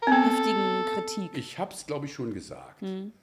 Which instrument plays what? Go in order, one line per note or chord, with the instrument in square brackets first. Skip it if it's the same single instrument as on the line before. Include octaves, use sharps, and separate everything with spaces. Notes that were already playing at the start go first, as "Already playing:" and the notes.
[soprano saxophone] A#4
[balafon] C4
[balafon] B3 [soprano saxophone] A4